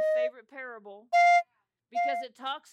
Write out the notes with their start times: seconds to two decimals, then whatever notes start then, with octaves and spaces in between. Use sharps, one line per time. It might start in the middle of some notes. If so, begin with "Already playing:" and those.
Already playing: D#5
1.13 F5
1.95 F5